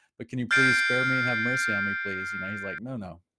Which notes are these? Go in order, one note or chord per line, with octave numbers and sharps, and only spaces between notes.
F6 G6 A6 C7 D7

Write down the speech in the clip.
but can you please spare me and have mercy on me, please? You know, he's like, no, no,